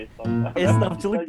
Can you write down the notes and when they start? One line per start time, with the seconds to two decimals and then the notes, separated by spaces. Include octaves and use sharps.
0.25 A#2
0.65 A2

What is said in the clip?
esnafla. Esnafçılık